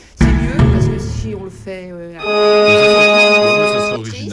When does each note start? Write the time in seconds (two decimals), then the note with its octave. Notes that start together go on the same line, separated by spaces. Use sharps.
0.21 E4
0.59 D1
2.24 G#3 D#6